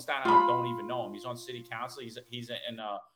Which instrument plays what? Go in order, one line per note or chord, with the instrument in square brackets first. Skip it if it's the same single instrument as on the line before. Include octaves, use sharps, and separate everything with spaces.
[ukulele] F4 B5